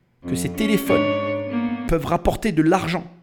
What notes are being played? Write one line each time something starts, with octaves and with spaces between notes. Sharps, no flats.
F2
C#4
G#2 D4 C#5
A#3 B3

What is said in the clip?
que ces téléphones peuvent rapporter de l'argent